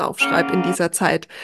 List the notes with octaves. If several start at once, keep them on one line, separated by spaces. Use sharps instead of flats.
C#3 F#3 A#3 C#4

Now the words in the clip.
aufschreibe in dieser Zeit.